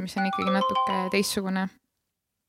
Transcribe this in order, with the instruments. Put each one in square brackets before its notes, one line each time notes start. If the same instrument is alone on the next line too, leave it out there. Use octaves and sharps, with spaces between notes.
[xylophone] G5 F#6
D6
E6
C5 D6
C6
G5 C6
B5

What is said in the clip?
mis on ikkagi natuke teistsugune.